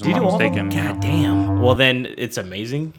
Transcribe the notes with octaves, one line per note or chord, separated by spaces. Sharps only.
F3
G2
G2
G2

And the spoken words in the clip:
Did he I'm do not all of mistaken. them? yeah. God damn. Well, then it's amazing.